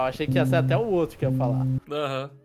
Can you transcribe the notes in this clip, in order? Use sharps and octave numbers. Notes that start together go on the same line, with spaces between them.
C3
C3